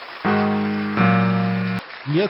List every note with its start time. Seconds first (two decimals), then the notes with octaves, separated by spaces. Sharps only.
0.24 G#2 D#3 G#3 D#4 F#4
0.97 A#2 F#3 A#3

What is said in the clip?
میاد